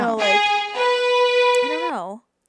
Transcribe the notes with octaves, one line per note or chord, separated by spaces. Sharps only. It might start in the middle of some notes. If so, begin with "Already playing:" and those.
G#4
B4